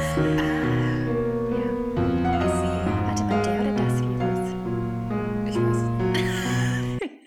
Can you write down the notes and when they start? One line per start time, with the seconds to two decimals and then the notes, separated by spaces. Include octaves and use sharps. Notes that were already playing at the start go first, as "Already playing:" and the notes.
Already playing: D#2 C#5
0.17 D#3
0.62 B2
1.07 A#3
1.52 B3
1.96 F2
2.25 F#5
2.33 F5
2.41 F#3 D#5
2.86 G#2
3.31 G#3 F5
3.76 B2
4.20 F#3 F5
4.65 A#2
5.10 G#3
5.55 A#2
5.99 F#3
6.45 B2